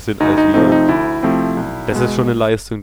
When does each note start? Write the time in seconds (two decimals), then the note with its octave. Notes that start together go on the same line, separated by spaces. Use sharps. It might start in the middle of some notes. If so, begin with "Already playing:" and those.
0.20 D2 D#4
0.38 D#4
0.54 C3 F3 A3 C4 D#4
0.72 D#4
0.89 D2 E4
1.23 C3 F3 A3 C4
1.57 B1
1.92 B2 G#3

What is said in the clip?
sind als wir und das ist schon eine Leistung,